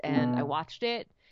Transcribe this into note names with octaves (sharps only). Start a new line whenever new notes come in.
C#3
B2